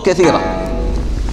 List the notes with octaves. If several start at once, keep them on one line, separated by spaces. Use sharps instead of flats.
F#2 E3